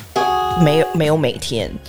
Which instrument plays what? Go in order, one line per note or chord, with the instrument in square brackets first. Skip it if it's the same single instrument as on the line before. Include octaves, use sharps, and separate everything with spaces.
[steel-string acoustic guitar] F#4 G#4